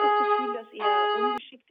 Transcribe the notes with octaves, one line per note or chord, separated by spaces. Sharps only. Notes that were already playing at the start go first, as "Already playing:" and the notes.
Already playing: G#4
G#4